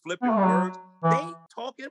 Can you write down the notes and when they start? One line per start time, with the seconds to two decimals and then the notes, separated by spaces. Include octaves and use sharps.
0.22 B3
0.30 A3
0.37 G3
0.45 F#3
1.04 E3